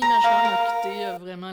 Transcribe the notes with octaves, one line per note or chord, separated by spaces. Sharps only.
A#5
F5
A#4